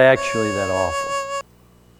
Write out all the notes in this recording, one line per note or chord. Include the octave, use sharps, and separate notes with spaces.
C#5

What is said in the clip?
actually that awful.